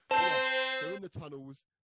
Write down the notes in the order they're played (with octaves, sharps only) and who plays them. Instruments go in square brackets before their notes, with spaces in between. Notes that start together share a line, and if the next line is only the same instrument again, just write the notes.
[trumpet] C4 [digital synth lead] C5 [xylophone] A5